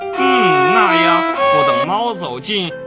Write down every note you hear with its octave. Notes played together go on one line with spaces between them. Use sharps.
F#4
E4
C#5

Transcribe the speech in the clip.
嗯，那样不等猫走近，